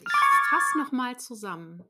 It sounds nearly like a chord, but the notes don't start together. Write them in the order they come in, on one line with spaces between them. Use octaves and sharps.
F6 A6 D6 G#6 C#6